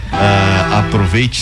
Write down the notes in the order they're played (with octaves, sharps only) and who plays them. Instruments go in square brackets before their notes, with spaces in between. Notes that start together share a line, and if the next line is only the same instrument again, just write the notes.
[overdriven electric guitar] E3 [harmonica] E4 F#4 G#5 [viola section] G4 E5 [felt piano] G5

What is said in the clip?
Ah, aproveite